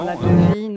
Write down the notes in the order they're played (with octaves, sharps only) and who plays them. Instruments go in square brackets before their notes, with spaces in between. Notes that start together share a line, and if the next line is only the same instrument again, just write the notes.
[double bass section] G#1 F2 G#2 F3